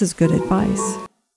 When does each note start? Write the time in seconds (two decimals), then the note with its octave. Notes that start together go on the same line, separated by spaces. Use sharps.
0.23 E4 F#4 B4
0.39 E4 G#5 A#5
0.59 G3 A3
0.78 F#3 A3 F4 A5 C#6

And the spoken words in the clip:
is good advice.